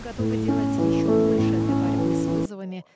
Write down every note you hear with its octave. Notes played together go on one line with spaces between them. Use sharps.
A2
C#4
E3
A3
A2
C#4
E3
E3